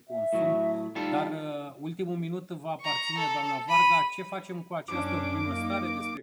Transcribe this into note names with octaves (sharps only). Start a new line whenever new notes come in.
E5
A2 F#3
G3 D#4 F4 A4
A#5 C#6
A4
B5 D#7
F#2 C#4 D4 D6
A#3 D#4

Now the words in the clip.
consum. Dar uh, ultimul minut va aparține doamna Varga. Ce facem cu această bunăstare despre